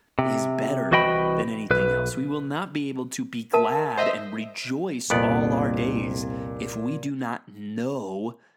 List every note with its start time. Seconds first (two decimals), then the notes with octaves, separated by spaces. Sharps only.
0.19 C3
0.91 C2 E3 F#4 D#5 G5 B5
1.71 B1 B4
3.53 A#4 E5 A5
3.98 C5 D#5 E5
5.10 C2 F2 A#2 B3 D5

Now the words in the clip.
is better than anything else. We will not be able to be glad and rejoice all our days if we do not know